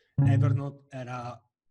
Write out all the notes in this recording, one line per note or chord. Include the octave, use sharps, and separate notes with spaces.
A2 C#3 C#4